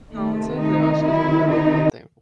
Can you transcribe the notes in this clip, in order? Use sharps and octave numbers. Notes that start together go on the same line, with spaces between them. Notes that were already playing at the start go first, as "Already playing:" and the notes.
C3 D#3 A3
D#4
E4
D#4